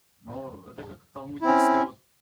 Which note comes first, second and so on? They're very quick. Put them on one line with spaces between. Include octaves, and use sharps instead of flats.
E4 C4 C#4